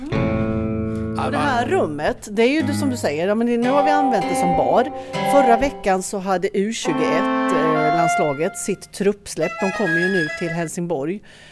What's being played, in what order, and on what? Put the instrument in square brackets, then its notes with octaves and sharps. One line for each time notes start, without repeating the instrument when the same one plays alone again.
[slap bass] E1 F2 C3 [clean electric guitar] A2
[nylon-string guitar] G#2
[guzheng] G3 B3
F#2 C4 C6
F#3 G3 E4 C5
[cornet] A3 [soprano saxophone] C4
[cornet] F5
[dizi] E5
G#5
D#5
G#6
G#6
E5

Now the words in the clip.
Ja, Och det här rummet, det är ju det som du säger, ja, men nu har vi använt det som bar. Förra veckan så hade U21-landslaget sitt truppsläpp. De kommer ju nu till Helsingborg.